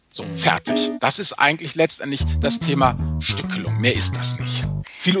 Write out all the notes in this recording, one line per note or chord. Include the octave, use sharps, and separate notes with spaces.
E3
B3 D4 D#4 G#4 E5
D#2
A#3
E3
F#1
D#2
G2
F#3
A2
F#2
B2
B2
G1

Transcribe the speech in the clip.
So, mhm. fertig. Das ist eigentlich letztendlich das Thema Stückelung. Mehr ist das nicht. Viele